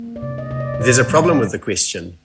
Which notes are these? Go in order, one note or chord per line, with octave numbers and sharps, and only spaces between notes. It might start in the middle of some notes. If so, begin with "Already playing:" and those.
Already playing: A#3
D5
C3
D#5
C3 D#5
D5
D5
A#2 C5
G3
D5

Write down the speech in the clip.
There's a problem with the question.